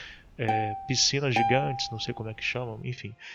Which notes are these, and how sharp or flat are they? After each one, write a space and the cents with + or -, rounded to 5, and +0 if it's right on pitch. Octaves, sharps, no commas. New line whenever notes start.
G5 -15
G5 +25